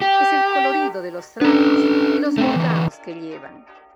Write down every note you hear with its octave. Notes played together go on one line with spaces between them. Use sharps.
G4
C#4 D4 A4 B4
A3 C4
D3 E3